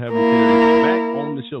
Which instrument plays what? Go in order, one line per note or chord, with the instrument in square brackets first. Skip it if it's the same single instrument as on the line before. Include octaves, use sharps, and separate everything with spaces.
[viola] A#3 [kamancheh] E4 A#4